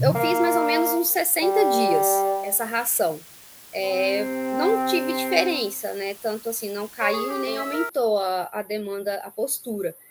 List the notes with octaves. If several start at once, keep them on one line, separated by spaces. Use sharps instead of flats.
A#3
G3
C3 C4
C#5
G#4
G4
A3
E5
A#4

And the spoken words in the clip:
eu fiz mais ou menos uns 60 dias essa ração. É, não tive diferença, né? Tanto assim, não caiu e nem aumentou a, a demanda, a postura.